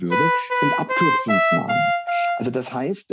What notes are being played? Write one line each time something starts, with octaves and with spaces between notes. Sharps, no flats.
B4
B4
C5
E5
F5
F5